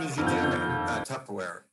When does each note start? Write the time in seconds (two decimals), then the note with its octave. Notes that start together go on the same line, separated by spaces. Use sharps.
0.18 F2 D#3 B3 F6
0.27 G6
0.35 F6
0.44 G6